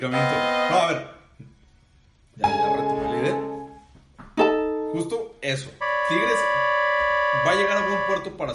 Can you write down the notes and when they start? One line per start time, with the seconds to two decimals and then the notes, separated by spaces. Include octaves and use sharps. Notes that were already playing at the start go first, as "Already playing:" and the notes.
0.13 B3 C4 D#5 F5
2.44 C#3 G#3 A4 G#5
4.37 D#4 A4 A5
5.81 C#5 D5 B5